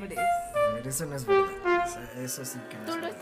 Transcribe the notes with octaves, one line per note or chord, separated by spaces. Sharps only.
F5
D5
G4
F4